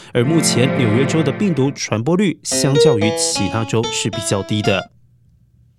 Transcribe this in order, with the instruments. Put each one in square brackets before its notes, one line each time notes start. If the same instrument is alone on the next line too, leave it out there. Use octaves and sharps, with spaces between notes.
[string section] A2 C3 F3 G3 A3
[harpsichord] C3
A#4
E3
C#4
A4
E4
F5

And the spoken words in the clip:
而目前纽约州的病毒传播率相较于其他州是比较低的。